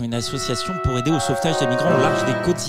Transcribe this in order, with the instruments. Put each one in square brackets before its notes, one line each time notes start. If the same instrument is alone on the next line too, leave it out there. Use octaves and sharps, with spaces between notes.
[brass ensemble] F#4 [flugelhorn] E5
[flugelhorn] F#3 [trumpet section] C#5 F5 G5
[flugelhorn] D#4 [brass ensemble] F#4 [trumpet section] C5 C#5 F#5
[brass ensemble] F#2 E3 E4 [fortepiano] A#2 G3 E6